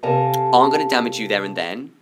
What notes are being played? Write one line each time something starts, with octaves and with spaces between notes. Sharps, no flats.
C3 A4 A#4 F5 G#5 A5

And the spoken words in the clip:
aren't going to damage you there and then.